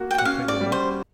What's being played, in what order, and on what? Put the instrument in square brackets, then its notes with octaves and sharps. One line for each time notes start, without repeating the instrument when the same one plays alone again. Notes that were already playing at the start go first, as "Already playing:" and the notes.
Already playing: [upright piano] A#3 F#4
[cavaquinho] G5
F#5
[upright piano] C#4 [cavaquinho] F5
[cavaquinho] D5
[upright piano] G3
[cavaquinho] C5